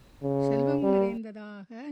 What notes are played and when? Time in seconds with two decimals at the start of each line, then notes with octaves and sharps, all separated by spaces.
0.23 C#3
0.82 G3